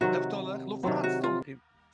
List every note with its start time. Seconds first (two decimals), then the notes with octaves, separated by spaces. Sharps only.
0.01 C3 D#3 F#3 C4 F#4
0.83 C3 D#3 F#3 C4
1.04 F#4
1.24 F4